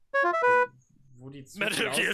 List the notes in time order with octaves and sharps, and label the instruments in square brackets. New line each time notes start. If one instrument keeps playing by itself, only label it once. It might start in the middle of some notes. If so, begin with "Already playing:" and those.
[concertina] C#5
F4
E5
B4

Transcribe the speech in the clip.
Also, wo die zu Metal Gear ne?